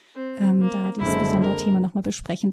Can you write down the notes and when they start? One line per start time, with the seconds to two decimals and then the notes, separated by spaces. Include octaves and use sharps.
0.16 C4
0.61 A#3
0.99 F#1 D3 G#3 C4 E4
1.43 A#4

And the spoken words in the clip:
ähm, da dieses besondere Thema nochmal besprechen.